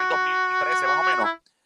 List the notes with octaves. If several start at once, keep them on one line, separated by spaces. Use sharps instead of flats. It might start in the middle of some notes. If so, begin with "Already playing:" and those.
Already playing: F#4
E4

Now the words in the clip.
el 2013 más o menos,